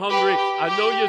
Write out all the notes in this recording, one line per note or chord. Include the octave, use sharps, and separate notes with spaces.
G4 B4
G4
G4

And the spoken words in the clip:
hungry. I know you're